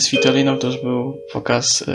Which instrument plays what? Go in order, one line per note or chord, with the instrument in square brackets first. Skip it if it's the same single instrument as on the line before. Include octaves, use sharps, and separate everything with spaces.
[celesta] G#4 A#4 C#5 D#7 G7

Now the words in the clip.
Svitoliną to już był pokaz,